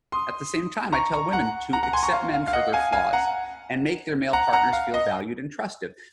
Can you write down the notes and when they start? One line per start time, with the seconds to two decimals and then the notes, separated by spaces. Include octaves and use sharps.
0.12 C6 D#6
0.92 A#5 C#6
1.13 A#5 C#6
1.32 F#5 A#5
1.73 F#5 A#5
1.83 F#5 A#5
1.93 G#5 C6
2.03 A#5 C#6
2.13 F5
2.33 F5
2.47 F5
2.53 D#5 F#5
2.73 F5 G#5
2.92 F5 G#5
3.13 F#5 A#5
4.33 F#5 A#5
4.53 F#5 A#5
4.73 F5
4.94 D#5